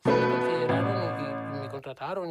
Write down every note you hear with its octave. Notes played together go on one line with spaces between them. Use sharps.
B2 A3 B4
A1